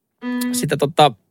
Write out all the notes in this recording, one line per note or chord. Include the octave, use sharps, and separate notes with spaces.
B3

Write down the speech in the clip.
sitä tota,